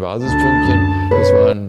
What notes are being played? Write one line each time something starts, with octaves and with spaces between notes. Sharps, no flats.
D2 A5
F#2
C3 B4 C#5